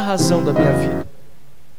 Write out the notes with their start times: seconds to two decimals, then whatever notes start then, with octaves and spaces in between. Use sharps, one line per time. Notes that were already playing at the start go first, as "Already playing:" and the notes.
Already playing: G5
0.19 C3 E3 G3 C4
0.56 E2 C#3 F#3 B3 D#5